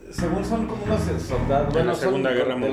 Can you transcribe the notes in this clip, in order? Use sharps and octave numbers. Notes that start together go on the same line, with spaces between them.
B1
E2 G#2
D#1 D2 C#3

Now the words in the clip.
según son como unos soldados, de la Segunda Guerra Mundial.